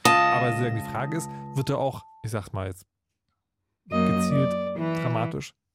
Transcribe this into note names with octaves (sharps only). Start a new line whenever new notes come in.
C#2 F4 D#5 A5 D#6
F#2 A#3 D#5
D5
E3 E4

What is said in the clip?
Aber sozusagen die Frage ist, wird da auch, ich sag mal jetzt, gezielt dramatisch